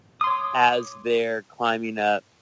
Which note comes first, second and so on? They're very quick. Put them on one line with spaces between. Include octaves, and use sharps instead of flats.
D#6 C6 C#5 D6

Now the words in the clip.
as they're climbing up